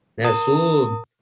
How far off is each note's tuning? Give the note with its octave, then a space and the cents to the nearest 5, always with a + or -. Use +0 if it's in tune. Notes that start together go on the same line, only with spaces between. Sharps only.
A#4 +5 A#5 -45 D#6 +0